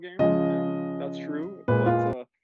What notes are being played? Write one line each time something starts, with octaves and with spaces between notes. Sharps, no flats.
C#3 F3 G#3 D#5
A#2 G#3 B4
F4